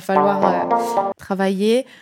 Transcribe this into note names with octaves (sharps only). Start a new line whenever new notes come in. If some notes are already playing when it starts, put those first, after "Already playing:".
D3
F2
A#3
G3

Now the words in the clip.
falloir travailler.